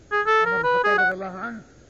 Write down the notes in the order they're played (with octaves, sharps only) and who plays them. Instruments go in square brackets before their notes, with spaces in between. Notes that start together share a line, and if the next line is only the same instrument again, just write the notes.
[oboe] G#4
A4
A#4
B4
G#4
F#5